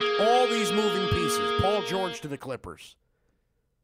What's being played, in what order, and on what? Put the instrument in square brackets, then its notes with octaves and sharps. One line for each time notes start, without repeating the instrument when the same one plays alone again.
[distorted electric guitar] A#3 [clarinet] G#4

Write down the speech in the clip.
all these moving pieces. Paul George to the Clippers.